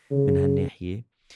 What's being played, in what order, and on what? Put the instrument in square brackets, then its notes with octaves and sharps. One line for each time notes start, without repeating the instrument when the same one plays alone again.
[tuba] C#3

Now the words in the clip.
من هالناحية